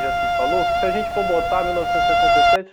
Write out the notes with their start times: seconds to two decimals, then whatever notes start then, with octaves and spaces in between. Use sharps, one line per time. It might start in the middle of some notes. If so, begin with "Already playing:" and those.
Already playing: F5
1.15 F5
1.86 F5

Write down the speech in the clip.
já se falou. Se a gente for botar 1967,